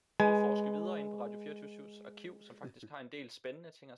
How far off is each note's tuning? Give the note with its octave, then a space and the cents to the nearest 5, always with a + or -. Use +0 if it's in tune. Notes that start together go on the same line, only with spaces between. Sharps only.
G#3 +0 B4 +0 G#5 +25